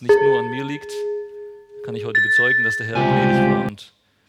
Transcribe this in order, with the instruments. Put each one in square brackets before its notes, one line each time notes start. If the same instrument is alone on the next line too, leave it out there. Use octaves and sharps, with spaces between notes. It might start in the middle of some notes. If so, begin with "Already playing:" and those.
[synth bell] G#4
A6
[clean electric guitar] C#2 G3 G#5 [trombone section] C3 [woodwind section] F3 G4 [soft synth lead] F4